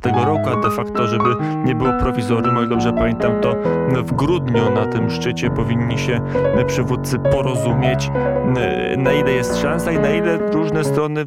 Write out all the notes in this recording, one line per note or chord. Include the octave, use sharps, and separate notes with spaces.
G#2 F#5
G#5
F#5
E5
G#3 C#6
D#6
G#3 E6
C#6
D#6
D#3
B3 E6
A#2
E6
A#1 F#5
E5
G#3 D#5
C#5
E2 B4
F#1
B2 A#4
B4
A#4
E2
F#1
F#1
F#1 B4
C#5
B4
F#1
C#3 C#5
D#5
C#2
F#5
E5
B3 B4
C#5
B4
F#3
A#1 B4
A#1
G#3
G#3
C#3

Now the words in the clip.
tego roku, a de facto, żeby nie było prowizorium, o ile dobrze pamiętam, to w grudniu na tym szczycie powinni się przywódcy porozumieć, na ile jest szansa i na ile różne strony